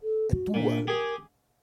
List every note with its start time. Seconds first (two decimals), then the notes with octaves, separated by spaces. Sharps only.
0.03 A4
0.31 F#4
0.54 A#2 D4
0.87 G4 G#4 A#4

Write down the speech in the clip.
é tua.